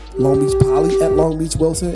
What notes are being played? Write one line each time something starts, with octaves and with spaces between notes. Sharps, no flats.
G4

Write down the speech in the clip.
Long Beach Poly at Long Beach Wilson.